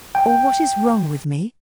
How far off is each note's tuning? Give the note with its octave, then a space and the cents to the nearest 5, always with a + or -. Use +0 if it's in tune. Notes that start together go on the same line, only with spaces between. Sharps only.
G5 +5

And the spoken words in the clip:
Or what is wrong with me?